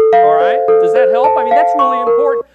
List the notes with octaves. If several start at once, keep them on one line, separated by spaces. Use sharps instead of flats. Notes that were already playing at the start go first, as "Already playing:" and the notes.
Already playing: A4
F5
C5
A4
C5
A5
F5
C#6
A#4